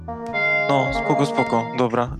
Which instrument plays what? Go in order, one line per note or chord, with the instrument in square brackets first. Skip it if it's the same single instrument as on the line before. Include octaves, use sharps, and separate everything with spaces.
[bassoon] A#3
[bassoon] G#3 [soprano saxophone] F5
[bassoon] C#4
A#3
G#3
A#3
[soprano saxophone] F5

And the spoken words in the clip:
No, spoko, spoko, dobra.